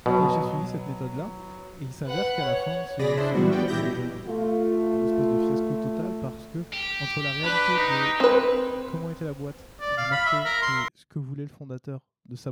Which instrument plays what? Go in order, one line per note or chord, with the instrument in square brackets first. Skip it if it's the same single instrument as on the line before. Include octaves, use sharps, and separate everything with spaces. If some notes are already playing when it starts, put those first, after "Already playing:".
[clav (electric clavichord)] B2 [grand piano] F#3 B3
[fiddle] B4 F#5
C#5
[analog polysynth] C#3 G#4 D5 B5 A#6
D4 E4 C5
A#2 E3 G3 B3 F#4
B3 D5 G5
A#1 E3 E4 G4 G6 A#6
B2
[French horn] A3 [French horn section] F4
[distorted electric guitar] G4
[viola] D4 B4
D#4
[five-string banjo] C4 B4
[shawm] D5
F5
B5
E5
A#4
C6